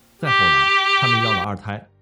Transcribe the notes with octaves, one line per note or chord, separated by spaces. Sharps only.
G4